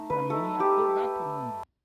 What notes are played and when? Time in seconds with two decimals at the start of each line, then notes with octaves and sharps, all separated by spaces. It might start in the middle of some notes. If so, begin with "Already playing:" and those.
Already playing: A3 D#4
0.10 B4
0.30 A3 D#4 A4
0.60 G4